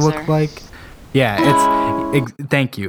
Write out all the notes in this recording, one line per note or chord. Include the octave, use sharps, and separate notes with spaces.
E4
C#4
G#3